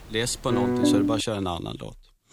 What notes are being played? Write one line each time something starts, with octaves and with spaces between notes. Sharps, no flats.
B2 B3
D4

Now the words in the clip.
less på någonting så är det bara att köra en annan låt.